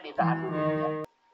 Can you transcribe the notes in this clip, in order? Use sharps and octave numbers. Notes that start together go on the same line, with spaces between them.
E3
D#3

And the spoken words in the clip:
ditahan dulu ya.